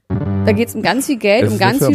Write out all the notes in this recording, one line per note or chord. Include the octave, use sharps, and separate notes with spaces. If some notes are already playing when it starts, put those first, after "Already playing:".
F#2
G2
D3
G2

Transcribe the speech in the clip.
Da geht es um ganz viel Geld, Es um ganz viel.